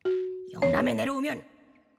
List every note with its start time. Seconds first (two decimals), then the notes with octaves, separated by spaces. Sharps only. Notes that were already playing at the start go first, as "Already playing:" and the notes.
0.05 F#4
0.62 C#5